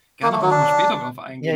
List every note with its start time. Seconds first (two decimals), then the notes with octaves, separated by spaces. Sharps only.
0.23 A#3
0.32 A3
0.41 F#3
0.51 D4